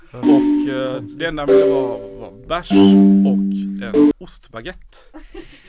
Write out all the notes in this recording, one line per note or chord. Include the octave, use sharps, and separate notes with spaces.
B3 D4 F#4
C#4 G4 B4 D5
G3 D4 G4
B3 D4 A4